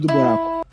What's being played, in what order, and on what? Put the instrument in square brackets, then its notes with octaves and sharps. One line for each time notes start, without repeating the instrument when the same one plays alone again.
[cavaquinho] E4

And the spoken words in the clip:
do buraco.